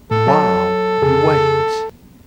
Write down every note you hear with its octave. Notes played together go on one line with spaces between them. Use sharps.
A2 A4
F#3 C#5 A5
F2 C#3 G#4